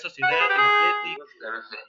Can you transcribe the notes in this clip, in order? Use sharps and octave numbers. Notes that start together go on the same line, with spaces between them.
F#5
B4
G#4
G4
G#4